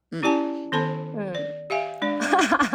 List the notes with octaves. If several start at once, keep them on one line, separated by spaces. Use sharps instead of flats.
C#4 E4 G4 D5 G#5 A5
D#3 B3 A4 C5 A5 B5
D5
G4 E5 F5 G#5
G#3 D4 D5